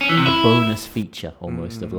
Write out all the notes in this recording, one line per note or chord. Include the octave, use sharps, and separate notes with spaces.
C#4
E3
C3
E4